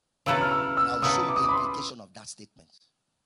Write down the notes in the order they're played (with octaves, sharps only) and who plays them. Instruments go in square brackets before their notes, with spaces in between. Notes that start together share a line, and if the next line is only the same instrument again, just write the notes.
[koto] C#3 F#3 B3 E4 A4 [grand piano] E6
[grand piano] F6
E6
E6
[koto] C#3 F#3 B3 E4 A4 [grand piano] D#6
[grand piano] D6
D#6
D6
B5
C6